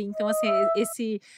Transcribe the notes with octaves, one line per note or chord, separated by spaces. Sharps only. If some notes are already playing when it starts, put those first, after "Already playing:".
D#5
E5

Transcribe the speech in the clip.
Então, assim, esse